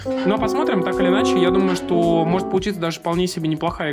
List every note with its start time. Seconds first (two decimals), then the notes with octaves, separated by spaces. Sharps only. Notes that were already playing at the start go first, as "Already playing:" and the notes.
0.06 C4
0.24 C4
0.43 F#4
0.62 B4
0.80 F#4
0.99 C4
1.18 F#4
1.37 F#4
1.55 C#4
1.75 C#4
1.93 A3
2.11 G4
2.31 G4